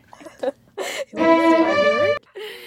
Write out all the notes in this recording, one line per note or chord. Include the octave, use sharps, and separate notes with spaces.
E4
D5